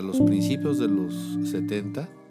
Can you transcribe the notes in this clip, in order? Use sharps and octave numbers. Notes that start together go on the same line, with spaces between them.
C4
A2 F3 D4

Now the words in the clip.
los principios de los 70,